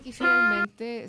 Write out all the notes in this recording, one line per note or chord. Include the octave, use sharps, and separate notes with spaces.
F4